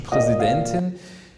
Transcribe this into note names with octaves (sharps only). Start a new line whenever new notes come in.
A#2 D#5
A#2 F5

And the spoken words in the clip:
Präsidentin.